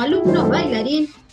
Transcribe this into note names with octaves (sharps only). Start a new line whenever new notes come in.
E4 G#4
F#2 D#3 G#3 C#4 C5
F#4 A4